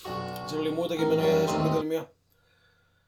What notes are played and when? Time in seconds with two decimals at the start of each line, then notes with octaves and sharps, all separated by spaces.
0.04 B1 D4 F#4 C#6
0.97 A1 A#4
1.19 E3 F#3 G3 C#4 D4
1.47 D#2 A2 C4 D#4 C5